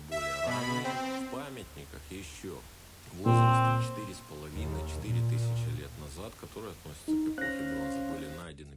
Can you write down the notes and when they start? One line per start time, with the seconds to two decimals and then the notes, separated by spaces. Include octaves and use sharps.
0.11 E5
0.46 B2 B5
0.84 C4
3.26 A#2 C4
4.55 D#2
5.03 A#2
7.08 D#4
7.38 C#4 C5 F5 F#6 A#6